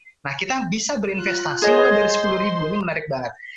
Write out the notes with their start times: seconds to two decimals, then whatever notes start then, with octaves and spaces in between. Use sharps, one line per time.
1.17 F4 F#6
1.62 G#4 C5 C#5 D#5 C6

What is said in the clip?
Nah, kita bisa berinvestasi mulai dari 10 ribu, ini menarik banget.